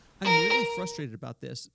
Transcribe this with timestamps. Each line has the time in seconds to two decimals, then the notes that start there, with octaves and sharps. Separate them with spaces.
0.24 A#4